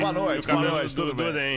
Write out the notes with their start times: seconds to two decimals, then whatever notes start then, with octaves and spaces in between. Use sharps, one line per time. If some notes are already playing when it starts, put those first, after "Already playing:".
Already playing: D#3
0.51 D3